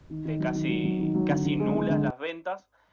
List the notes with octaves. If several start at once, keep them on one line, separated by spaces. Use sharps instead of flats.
D#3
D#3
F#3
D#3
F#3
F#3
D#3
F#3
D3
D3
G#3
G#3
D3